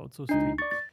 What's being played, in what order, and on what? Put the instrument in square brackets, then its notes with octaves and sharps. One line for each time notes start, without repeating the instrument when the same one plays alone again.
[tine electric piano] C#2 D#4 C7 [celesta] D4
[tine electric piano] D5 C#6 [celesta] A6
[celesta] A6